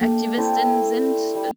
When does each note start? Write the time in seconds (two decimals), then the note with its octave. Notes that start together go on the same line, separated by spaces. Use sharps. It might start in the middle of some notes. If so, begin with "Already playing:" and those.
Already playing: A3 A#3 D4 G4
0.38 A3 C4 E4 A4
1.35 G3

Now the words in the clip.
Aktivistinnen sind, äh,